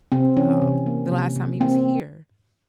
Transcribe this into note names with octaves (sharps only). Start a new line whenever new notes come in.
C3 C4
E3 C#4
C3
A#3
C3
C3
A#3 C4